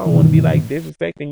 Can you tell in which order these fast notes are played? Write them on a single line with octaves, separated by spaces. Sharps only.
E3 B2 D#3 G2